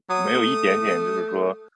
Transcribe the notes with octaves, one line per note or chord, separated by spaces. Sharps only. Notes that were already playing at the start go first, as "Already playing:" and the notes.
F#3 D#6
A3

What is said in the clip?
没有一点点就是说